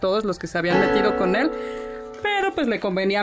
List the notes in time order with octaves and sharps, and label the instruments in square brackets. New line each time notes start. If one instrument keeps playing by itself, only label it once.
[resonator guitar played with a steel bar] B3 C#4 A4